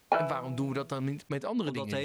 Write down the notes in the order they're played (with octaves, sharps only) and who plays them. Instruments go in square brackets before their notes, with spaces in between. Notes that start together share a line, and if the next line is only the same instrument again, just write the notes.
[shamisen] E3 E4 G#5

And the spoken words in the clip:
En waarom doen we dat dan niet met andere Omdat het dingen?